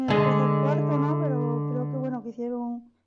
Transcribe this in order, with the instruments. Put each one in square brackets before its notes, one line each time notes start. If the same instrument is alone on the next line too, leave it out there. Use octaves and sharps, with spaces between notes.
[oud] D3 G#3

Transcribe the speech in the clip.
el tercer cuarto, ¿no? Pero creo que bueno, que hicieron,